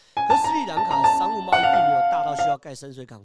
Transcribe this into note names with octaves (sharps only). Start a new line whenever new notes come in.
G#5
A5
A#5
A5
A#5
A5
F#5
F5
F5
F5